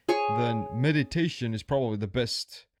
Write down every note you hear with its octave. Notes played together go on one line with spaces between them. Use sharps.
G#4 C#5 G#5 C#6